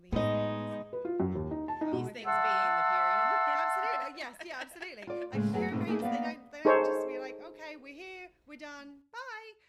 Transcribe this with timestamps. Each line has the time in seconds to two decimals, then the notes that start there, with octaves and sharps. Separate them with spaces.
0.12 A2 G#3 B3 D#4 D#5
0.93 B4
1.05 F4
1.20 F#2
1.35 D#2
1.51 D#4
1.68 A5
1.81 D#4
1.93 B2
2.26 E5 F#5 A5 C6 E6
5.07 F4 D5
5.32 A2 C#3 G#3 A3
5.53 F#2 F#3 B3 G#4
5.71 E2 G#2 B2 A3 C4 D#4
5.87 A3 A#3 D4 D#4 G4 G#4
6.02 A#3 B3 D5 F5
6.65 D#4 G#4 A4 C5 C#5